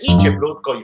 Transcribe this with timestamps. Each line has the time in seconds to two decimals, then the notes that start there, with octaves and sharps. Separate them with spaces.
0.08 F2
0.18 G2